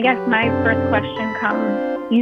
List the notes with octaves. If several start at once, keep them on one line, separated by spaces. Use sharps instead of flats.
F#3 G4 B4
F#2 C3 C4 D4 A4 C5
A4 B5
C4 D4 F4 C5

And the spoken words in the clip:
guess my first question comes, you